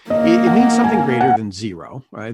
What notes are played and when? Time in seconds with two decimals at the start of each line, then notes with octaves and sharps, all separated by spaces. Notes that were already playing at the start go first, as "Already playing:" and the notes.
0.10 A#3 D#5
0.47 F#5
0.84 G#5
1.21 F#5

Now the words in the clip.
It, it means something greater than zero, right?